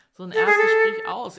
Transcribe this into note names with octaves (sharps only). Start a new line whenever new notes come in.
A4
G#4
A4